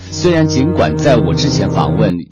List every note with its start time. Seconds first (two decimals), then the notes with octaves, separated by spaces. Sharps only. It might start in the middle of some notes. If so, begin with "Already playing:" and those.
Already playing: F#2
0.10 D#3
0.89 E2 C3
1.67 D#3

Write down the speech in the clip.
虽然尽管在我之前访问